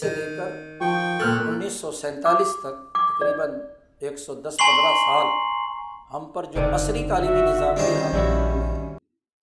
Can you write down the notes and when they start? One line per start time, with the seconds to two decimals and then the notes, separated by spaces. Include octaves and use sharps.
0.02 D#3
0.81 F3 G5 C#6
1.20 A#2 A4 F6 F#6
2.26 D6
2.95 D6
3.21 D5
4.59 G#5 A#5 C6 C#6 C7 F#7
6.55 F#1 D3 D#3 C4
7.19 F#4 E5
7.76 D#3 G3 C#4 D#4 G#4 C5
8.13 A#1 G3 E4 F#4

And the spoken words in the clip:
سے لے کر انیس سو سینتالیس تک، تقریباً ایک سو دس پندرہ سال، ہم پر جو عصری تعلیمی نظام بھی رہا، وہ بھی ہوئی